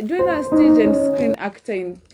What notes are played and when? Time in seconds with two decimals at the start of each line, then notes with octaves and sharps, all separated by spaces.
0.19 C5
0.52 D#4
0.84 C#4
1.18 C#4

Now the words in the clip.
Join a stage and screen actor in